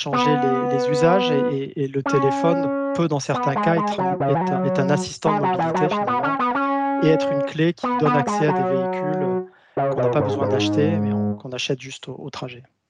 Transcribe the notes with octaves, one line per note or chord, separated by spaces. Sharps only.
B3
C#4
B3
G#3
G#3
F#3
C#3
E3
F#3
G#3
F#3
E3
F#3
G#3
B3
C#4
B3
C#4
B3
B3
G#3
F#3
C#3
B2
G#2
G#2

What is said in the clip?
usages et, le téléphone peut, dans certains cas, être, être, être, un assistant de mobilité finalement et être une clé qui donne accès à des véhicules qu'on n'a pas besoin d'acheter, mais qu'on achète juste au trajet.